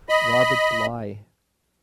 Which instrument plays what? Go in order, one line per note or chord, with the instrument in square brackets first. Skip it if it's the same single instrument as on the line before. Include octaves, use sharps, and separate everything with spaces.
[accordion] D#5 B5